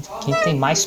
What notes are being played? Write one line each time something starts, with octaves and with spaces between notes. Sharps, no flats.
E5
D#5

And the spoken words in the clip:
Quem tem mais